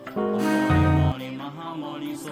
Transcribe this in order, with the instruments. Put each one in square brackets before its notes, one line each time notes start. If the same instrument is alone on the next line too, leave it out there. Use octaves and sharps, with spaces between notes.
[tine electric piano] G#3 F#4 A#4
[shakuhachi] D#4
[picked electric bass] F2 D3 [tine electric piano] D#5 F#5 D#6